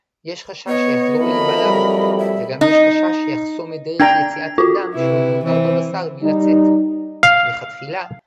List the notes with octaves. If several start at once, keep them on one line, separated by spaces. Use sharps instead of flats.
B3 C#5 D#5
F2 F#3 A3 A#4 B5
G3
E5
D#4
D4 G5 A#5 G#6
F4 F#4
C3 E4 B4
E3 C4 C5
G3 D#4
F5